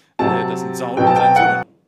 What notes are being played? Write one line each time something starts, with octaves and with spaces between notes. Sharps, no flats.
C3 F#3 C4 A5
B2 F#3 C4 G5
A5
G5
F#5